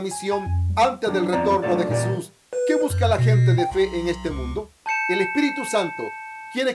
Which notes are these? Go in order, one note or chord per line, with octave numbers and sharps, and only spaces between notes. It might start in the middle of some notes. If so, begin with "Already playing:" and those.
G#5
G#5
F2
G3
F#3 D4
E2 F3 C4 D5 A#5
F#3 A3 D4 F4 A4 D5
A#2 E3 G3 A#4 D5
B4
F#2
B2
G5
B1
C#2
A5 G6 C#7 E7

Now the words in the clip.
misión antes del retorno de Jesús. ¿Qué busca la gente de fe en este mundo? El Espíritu Santo quiere